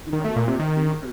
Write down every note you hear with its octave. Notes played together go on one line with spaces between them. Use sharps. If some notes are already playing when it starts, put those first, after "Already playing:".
D#3
A3
A#2
C3
D#3